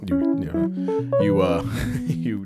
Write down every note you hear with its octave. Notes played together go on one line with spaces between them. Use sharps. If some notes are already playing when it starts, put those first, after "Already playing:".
C#4
E4
E3
F#3 E4
C#4
A4
B2
C#5
E3 B4
C#4
A2
B3
E3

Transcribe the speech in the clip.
you you know, you uh you